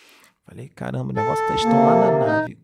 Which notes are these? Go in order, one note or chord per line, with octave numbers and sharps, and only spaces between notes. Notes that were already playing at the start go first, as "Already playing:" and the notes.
A4
C3 A#3
D#4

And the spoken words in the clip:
Falei, caramba, o negócio tá, estão lá na nave.